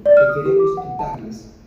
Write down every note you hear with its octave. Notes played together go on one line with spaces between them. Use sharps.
D5
F6
D#6
G4
D6
F#5
A5